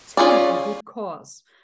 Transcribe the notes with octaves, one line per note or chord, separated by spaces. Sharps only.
C#4 F4 G#4 D5